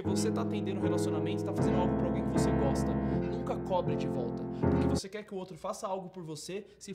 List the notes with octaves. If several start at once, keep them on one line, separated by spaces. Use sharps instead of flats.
G#2 E3 G#3
G#2 E3 G#3
C#2 C3 E3 A3
C#2 C3 E3 A3
C3 F3 A3
C3 F3 A3
E2 C3 F3 G#3 C#4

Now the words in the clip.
você tá atendendo o relacionamento e tá fazendo algo pra alguém que você gosta. Nunca cobre de volta, porque você quer que o outro faça algo por você se